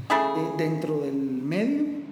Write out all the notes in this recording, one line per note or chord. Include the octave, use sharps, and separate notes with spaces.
C#3 A3 E4 G#4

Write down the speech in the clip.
eh, dentro del medio